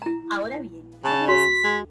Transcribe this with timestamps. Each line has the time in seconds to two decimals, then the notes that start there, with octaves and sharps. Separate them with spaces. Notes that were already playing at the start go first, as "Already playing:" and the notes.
0.02 E4 A#5
1.04 C#3 A5
1.28 F#4 C6 B6
1.64 G#3